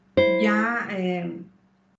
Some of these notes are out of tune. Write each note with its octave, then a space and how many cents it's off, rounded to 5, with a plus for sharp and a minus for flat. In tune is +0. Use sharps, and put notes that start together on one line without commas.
E4 +0 C5 +0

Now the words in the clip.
ya eh,